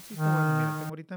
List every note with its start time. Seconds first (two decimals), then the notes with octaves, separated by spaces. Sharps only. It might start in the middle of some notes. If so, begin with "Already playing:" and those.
0.13 D#3